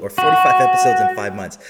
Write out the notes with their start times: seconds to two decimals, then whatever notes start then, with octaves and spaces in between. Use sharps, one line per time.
0.18 F#4